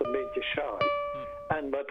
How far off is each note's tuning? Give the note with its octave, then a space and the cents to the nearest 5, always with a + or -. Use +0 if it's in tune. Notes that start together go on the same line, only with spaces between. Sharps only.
D5 +45
D5 -25